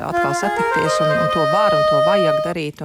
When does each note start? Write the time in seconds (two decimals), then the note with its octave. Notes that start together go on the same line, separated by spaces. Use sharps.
0.12 F4
0.27 F4
0.42 G#4
0.57 A#4
0.71 C5
0.86 D#5
1.00 D#5
1.09 C5
1.15 D#5
1.30 D#5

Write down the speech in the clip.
atkal satikties, un, un to var un to vajag darīt.